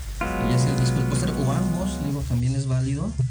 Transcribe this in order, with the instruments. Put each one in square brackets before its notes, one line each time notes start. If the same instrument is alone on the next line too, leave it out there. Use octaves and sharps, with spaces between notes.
[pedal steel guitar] F#3 G#3 B3 F4